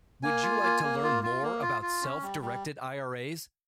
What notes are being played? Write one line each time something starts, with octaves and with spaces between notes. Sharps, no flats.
A#3 G#5
F4
A#3
A#3
F4
F4
A#3
F4
F4
C#4
G3
G3